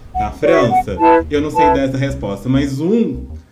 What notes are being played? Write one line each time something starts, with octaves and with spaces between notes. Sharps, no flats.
F#5
F#4 C#5 D5
E5
D5
F#5
E4 B4 A5
E4 B4 A5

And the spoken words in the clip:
na França. Eu não sei dar essa resposta, mas um,